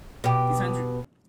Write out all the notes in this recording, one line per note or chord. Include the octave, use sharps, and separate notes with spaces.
B2 G4